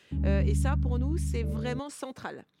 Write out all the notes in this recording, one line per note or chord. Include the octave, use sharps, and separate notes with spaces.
D2 D3 G3 C#4
D3 A3 E4 A4 D5